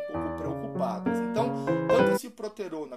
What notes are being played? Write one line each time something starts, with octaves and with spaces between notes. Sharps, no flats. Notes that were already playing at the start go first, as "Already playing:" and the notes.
Already playing: D5
E2
C#3
F#3
A#3
C#3
E3 C5
C5
G3 B4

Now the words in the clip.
pouco preocupadas. Então, tanto a ciproterona